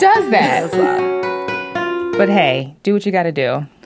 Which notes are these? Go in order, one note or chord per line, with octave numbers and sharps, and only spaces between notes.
G4
F#3
C#4
B4
B4
F4
A#4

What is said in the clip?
does that? Does that. But hey, do what you got to do.